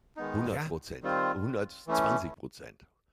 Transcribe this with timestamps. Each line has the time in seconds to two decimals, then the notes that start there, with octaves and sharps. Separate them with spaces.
0.17 D#3 G#3 B3 D#4
1.02 D#3 G3 C4 F4
1.87 E3 A3 C#4